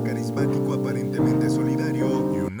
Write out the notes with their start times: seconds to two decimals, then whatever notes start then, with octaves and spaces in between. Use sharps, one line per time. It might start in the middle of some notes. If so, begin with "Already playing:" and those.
Already playing: A#2 A3 D4 G4 A#4
0.37 C3 G3 D4 A4
1.18 C3 D#3 A#3 D#4 A#4
1.99 D3 G3 C4 D#4